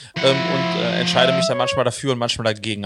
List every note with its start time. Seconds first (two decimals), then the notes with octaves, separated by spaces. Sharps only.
0.17 F3 E4 F#5
1.16 E5
1.52 C#5